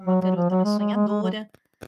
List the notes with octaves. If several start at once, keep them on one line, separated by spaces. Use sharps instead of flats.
F#3
F#3
F3
F#3
G#3
G#3
G#3
G#3
F#3